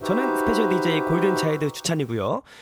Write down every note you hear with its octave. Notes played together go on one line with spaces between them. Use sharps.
D#4 F#4 G4 B4 C5 E5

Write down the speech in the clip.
저는 스페셜 DJ 골든 차일드 주찬이고요.